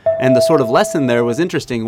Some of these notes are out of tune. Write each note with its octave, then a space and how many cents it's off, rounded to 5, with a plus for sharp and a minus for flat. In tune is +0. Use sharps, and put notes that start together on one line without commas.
E5 -10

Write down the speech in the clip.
And the sort of lesson there was interesting.